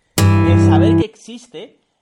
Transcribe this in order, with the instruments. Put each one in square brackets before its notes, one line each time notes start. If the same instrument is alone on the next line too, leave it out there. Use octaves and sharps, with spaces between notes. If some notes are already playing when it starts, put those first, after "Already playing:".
[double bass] G2 [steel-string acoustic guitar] E3
[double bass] G2